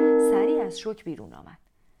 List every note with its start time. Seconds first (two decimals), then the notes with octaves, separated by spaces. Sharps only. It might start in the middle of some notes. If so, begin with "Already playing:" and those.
Already playing: C4 D#4 A#4